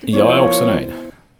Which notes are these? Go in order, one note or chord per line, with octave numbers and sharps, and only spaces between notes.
F3 A#3 B3 E4 C5 C#5